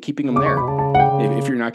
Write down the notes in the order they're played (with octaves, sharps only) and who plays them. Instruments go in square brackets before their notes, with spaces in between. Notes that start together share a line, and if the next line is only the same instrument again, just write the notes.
[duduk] C#3
[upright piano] D6
C#6
B5
[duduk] B2
[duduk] C#3 [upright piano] A5
[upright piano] A5
F#5
G5
[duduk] C#3